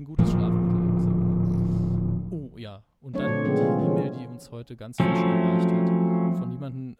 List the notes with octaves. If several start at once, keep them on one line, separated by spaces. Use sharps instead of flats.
D1 A#2 F3 A#3
F#3 A3 C4 D4 C#5
A#2 D3 A3 C4
C#3 F3 G#3 B3 C#4 G#4
C3 G3 F4
D3 E3 A#3 C#4
F3 F#3 A3 C4 C#4